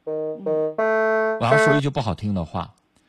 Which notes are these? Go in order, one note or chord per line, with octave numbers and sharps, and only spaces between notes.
D#3
D#3
A3
A3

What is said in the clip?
嗯我要说一句不好听的话，